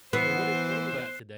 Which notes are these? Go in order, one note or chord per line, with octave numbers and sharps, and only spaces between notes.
E3 B3 C5 F#6 C7